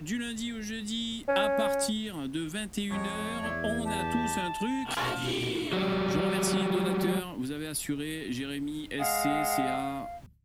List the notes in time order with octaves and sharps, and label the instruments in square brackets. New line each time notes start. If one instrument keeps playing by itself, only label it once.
[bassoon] C#4
[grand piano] F2 G#3 [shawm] C#5
[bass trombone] E2 [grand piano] D5 E5 [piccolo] G#6
[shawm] G4 [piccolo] A5
[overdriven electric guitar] F#3 G3
[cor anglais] G#3 [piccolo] F5 [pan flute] F#5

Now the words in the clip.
Du lundi au jeudi, à partir de 21h, on a tous un truc à dire. Je remercie les donateurs. Vous avez assuré Jérémy, SC, CA,